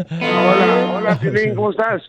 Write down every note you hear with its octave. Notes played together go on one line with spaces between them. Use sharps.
E3 F#3 B3 F4 A4 D#5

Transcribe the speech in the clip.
Hola, hola, Piolín, ¿cómo estás?